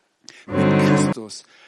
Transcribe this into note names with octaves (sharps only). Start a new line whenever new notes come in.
G2 D3 F#3 C4 D#4